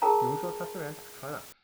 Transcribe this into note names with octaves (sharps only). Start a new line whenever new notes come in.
G#4 A#4 G5 A5 A#5